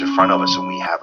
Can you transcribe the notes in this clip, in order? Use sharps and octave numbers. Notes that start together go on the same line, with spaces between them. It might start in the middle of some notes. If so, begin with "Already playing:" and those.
Already playing: C#4
C#6
F#3 B5
F#3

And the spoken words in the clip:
in front of us, and we have